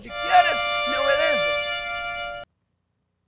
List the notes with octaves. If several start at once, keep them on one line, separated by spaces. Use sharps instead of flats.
D5 F5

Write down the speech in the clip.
si quieres, me obedeces.